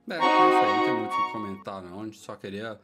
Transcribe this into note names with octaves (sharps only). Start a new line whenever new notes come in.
C4 D#4 F#4 A#5 C#6
A#5 C#6
A#5 C#6